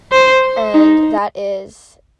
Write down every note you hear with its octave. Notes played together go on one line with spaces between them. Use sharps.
C5
D#4